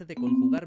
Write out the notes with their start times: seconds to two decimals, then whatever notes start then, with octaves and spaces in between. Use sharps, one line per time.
0.17 B3
0.27 C4